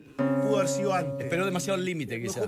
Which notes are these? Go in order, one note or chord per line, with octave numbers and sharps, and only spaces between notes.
C#3 C4